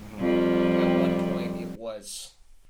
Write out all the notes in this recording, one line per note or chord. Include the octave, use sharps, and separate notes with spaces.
F2 F3 G3